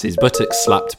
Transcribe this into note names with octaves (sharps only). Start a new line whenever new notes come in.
C#5
A#4
F5
A#4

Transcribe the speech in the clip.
his buttocks slapped